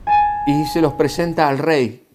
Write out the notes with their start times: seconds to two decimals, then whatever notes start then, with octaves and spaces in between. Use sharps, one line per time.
0.07 G#5 A5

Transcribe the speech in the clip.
y se los presenta al rey.